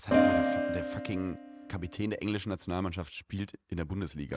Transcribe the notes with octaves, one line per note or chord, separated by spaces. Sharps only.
C4 D4 D5 D#5 F5